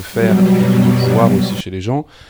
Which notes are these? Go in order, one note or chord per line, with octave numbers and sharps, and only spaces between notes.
B2 F#3 G3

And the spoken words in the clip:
faire et de voir aussi chez les gens,